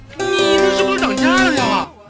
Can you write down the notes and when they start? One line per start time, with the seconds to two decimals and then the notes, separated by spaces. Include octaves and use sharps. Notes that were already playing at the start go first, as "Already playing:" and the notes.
0.19 G4
0.38 G3
0.58 C4
0.79 C4
0.98 C4
1.17 C4
1.37 C4
1.57 G3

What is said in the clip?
你们是不是涨价了呀？